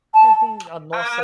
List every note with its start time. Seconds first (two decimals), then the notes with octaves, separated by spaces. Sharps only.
0.14 A5